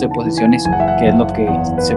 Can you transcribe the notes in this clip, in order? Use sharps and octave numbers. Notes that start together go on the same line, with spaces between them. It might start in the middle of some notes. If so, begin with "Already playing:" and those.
Already playing: D#2 C#3 E3 F#5
A5
E3
G#5
F#1 G#5
F#5
E5
F#5
F#1
E2 F#5
B4